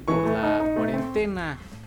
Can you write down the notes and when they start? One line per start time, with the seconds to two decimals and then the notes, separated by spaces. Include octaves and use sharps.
0.08 E3 C#6
0.25 A3
0.43 D#4
0.60 D#4
0.76 A3
0.94 C4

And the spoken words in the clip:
por la cuarentena